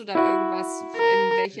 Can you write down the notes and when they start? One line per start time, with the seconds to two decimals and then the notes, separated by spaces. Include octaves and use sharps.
0.15 E4 F#4
0.96 A#4